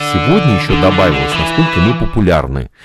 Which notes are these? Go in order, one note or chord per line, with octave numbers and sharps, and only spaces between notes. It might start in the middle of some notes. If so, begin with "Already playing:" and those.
Already playing: D3
D3
D3
D3
E3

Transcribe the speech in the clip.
Сегодня еще добавилось, насколько мы популярны.